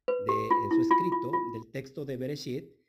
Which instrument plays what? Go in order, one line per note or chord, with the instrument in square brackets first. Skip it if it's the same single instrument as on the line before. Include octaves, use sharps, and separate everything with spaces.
[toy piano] B4
G4
F4
E4
F4
F4
F4